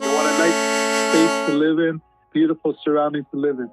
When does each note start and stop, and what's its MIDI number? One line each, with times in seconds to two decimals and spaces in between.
0.01 1.65 57
0.01 1.65 61